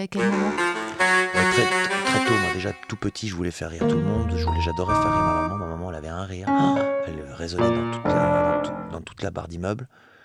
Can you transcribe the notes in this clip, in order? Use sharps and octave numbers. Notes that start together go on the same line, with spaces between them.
A#2
D2
F3
A2
F#3
F#3
F#4
F#3
G3
C4
F#4
D#3 G#3 A#3
E2
A#5
D1 A1 D#4 D6
C#4
C#5
A#2 D5
F1 D4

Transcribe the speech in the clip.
À quel moment? Euh, très, très tôt, moi déjà tout petit, je voulais faire rire tout le monde. Je voulais, j'adorais faire rire ma maman. Ma maman, elle avait un rire. Elle résonnait dans toute la, dans tout- dans toute la barre d'immeuble.